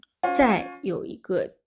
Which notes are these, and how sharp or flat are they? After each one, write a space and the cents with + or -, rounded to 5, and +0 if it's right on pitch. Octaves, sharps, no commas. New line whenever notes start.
C#4 +15 F4 +35 C5 +0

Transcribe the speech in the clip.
再有一个。